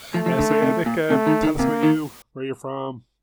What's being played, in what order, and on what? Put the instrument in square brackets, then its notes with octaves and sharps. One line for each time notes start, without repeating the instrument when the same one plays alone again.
[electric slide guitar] F3 [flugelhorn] A3
[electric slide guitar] F3
D3
D3
C3
A#2
[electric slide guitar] C3 [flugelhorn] A3
[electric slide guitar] D#3
D#3
[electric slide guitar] C3 [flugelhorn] A#3
[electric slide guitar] D#3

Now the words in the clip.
Uh, so yeah, Nick, uh, tell us about you, where you're from,